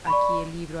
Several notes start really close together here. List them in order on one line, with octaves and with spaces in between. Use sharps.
B5 C#6 D5